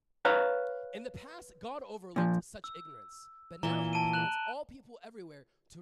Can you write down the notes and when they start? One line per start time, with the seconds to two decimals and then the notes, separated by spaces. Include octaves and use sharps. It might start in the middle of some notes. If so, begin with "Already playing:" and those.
0.25 B4 C#5 F5 A#5
2.16 A#2 F3
2.64 E6
3.63 A#2 E3 A#5 E7 G7
3.93 A5 D7 D#7
4.13 F#6 E7 F#7